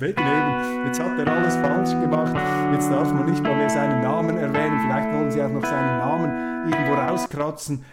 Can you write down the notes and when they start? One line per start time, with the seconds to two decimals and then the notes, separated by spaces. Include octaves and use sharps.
0.17 B3 F#4 B4
1.27 E3 B3 F#4
2.35 D3 F#3 D4 F#4
3.45 A3 E4 A4
4.54 A3 E4 A4
5.63 B3 E4 B4
6.72 B3 E4 B4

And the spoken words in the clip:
wegnehmen. Jetzt hat er alles falsch gemacht. Jetzt darf man nicht mal mehr seinen Namen erwähnen. Vielleicht wollen sie auch noch seinen Namen irgendwo rauskratzen